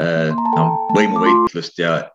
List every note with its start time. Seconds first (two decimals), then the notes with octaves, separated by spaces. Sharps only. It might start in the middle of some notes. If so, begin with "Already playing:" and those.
Already playing: E5
0.16 A#3
0.31 C6
0.38 A#5
0.45 A5
0.53 A4 G5
0.89 A3 A5
1.16 D6
1.26 F4 C6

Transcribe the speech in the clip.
noh, võimuvõitlust ja,